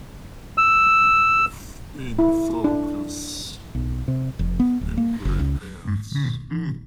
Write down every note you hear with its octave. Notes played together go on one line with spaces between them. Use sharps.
E6
E4
D4
B1
C3
F1
B3
D1
A#3
F#1
C#2